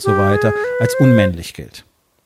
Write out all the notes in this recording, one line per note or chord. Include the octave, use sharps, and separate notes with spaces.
G4
G#4
B4
C5